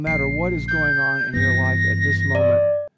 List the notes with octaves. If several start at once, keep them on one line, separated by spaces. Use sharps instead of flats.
A#1 C7
G6
G2 E3 B3 A#6
D5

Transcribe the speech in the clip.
matter what is going on in your life at this moment